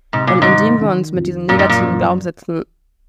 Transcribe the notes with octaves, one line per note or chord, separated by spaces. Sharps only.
G#2 C3
A#2
G#2
D#3
D#3
F2
F#2 A#2
G#2
A#2
F#2